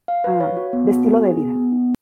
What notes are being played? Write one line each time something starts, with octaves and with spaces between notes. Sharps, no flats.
F5
B4
C#5
F#4
B3
F#4
G#4
G#4
B3
B3
D#4